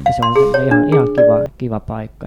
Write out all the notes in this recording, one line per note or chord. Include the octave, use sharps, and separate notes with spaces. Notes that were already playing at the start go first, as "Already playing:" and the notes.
F5
C6
G#4
C#5
D4
G#4
D5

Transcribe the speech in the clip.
että se on semmoinen ihan, ihan kiva, kiva paikka.